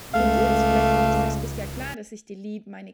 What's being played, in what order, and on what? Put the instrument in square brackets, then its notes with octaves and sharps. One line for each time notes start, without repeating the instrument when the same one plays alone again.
[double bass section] C#2 [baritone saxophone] A3 [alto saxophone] F5